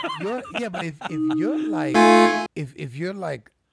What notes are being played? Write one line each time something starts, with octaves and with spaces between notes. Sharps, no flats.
D#4
A3 F4 G#5